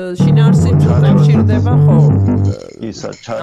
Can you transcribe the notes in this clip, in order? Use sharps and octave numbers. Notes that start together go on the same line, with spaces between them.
D3 F#3
F#3
F#2 E3
D3
E3
D3
G3
G2 A3
B3
D3 B3
A3
G2 C4
B3